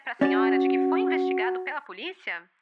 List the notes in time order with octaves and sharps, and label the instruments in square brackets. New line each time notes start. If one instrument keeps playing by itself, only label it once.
[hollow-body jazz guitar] C#4 D5 [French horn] F#4